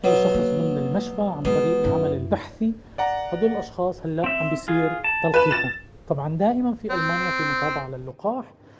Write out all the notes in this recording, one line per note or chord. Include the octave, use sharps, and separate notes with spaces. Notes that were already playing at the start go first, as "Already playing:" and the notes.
B2 F#3
A#3
B2 G#3
F#2 E4
D5 F#5 A#5
C4 E5
F4 G#4
A5
B4 E7
A6 E7
C4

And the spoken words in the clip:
أي شخص ضمن المشفى عن طريق العمل البحثي. هدول الأشخاص هلأ عم بيصير تلقيحهم. طبعا دائما في ألمانيا في متابعة للقاح.